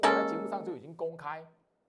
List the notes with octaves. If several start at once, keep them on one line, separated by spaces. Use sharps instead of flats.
G#3 A#3 C#4 A4